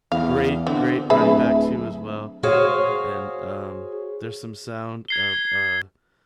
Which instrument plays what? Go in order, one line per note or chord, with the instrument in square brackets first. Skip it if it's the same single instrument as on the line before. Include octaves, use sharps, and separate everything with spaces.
[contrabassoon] E2 [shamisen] F5
[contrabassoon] D3 [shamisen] B3 C4
[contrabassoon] D1 [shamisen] G#4 B4 E5
[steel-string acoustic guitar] F#4 G#4 C5 C#5 F5
[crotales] G#6 C7 G7